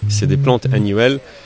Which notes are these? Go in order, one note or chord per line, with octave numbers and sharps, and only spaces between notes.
G#2
C#3
C3